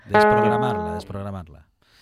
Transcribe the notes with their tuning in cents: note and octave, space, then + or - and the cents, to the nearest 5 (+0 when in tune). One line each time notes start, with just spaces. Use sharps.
G#3 +25